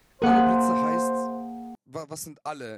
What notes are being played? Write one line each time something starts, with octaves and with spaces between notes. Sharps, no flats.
A#3 G#4 A#4 C5 F#5